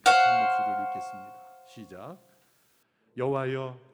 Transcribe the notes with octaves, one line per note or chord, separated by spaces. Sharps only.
C5 C#5 F5 F#5